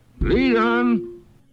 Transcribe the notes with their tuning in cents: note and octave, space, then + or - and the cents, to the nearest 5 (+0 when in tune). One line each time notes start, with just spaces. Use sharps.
F4 +0